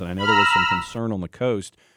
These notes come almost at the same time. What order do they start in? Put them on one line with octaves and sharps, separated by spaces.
B5 F6 A#5 E6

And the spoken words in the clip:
And I know there was some concern on the coast